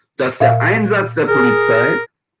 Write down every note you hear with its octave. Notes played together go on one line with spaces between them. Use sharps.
A#2 E5 F5
G#4 A#4